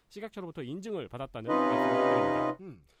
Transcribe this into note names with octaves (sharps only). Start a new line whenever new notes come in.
C3 C#4 D#4 F4 B4 D#5